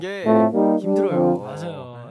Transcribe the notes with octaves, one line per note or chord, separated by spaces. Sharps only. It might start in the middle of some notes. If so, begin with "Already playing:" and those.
A2 A3 C4 F4
G3 A#3 D#4 G4
G3 D4 G4
D3 F3 C4 F4